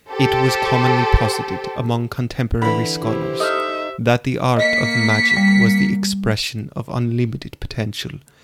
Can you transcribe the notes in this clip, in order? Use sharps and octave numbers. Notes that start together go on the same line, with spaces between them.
G4 A4 C5
D3 E3 B5
E4 G4 C5
D#4 A4 E5 F6
A#3 D#5 B6 C#7
G3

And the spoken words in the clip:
it was commonly posited among contemporary scholars that the art of magic was the expression of unlimited potential,